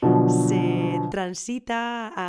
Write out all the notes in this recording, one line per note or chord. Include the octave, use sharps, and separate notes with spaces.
B2 D3 F3 F#3